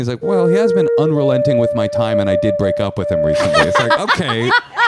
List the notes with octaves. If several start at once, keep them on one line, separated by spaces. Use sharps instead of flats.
A#4
D5
D5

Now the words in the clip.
He's like, "Well, he has been unrelenting with my time, and I did break up with him recently." It's like, okay,